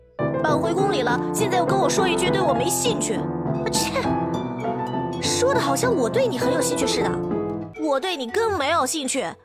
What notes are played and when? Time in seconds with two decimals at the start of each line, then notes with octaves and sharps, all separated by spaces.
0.19 D2 C3 E3 D5
0.34 C5
0.48 D2 C3 E3 B4
0.64 A4
0.78 D2 D3 F3 G#4
1.08 F2 D3 F3
1.38 C2 C3 E3
1.52 B4
1.67 D2 C3 F3 C5
1.82 B4
1.97 C2 C3 F3 A4
2.12 A4
2.26 D2 C3 E3 B4
2.41 G#5
2.49 F5
2.56 F2 C3 F3 G#5
2.86 D2 D3 F3
3.16 E2 D3 F3
3.45 D2 C3 F3
3.75 G#2 A5
3.79 E3
4.04 F2 C3 E3 G#5
4.34 C2 B2
4.64 B2 F5
4.67 C2
4.79 A5
4.93 E2 C3 F3 A5
5.23 F2 D3 F3
5.53 C2 C3 E3 A5
5.67 F5
5.83 F2 C3 F3
5.97 C5
6.12 C2 B2
6.42 F2 C3 E3 B4
6.50 C5
6.60 B4
6.71 F2 E3 B4
6.81 A4
6.91 G#4
7.01 F2 D3 F3 A4
7.31 G#2 E3 G#4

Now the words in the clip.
绑回宫里了。现在又跟我说一句对我没兴趣，啊切！说的好像我对你很有兴趣似的，我对你更没有兴趣。